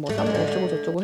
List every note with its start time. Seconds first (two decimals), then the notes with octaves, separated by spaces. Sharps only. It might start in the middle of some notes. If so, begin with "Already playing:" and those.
0.09 A3
0.18 D4
0.26 G#3
0.35 D3